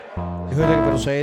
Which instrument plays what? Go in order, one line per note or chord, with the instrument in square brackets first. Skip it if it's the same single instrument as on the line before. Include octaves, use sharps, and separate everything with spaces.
[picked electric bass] F2
[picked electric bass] B1 A2 [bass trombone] E4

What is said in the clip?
Jeg hørte ikke, hvad du sagde.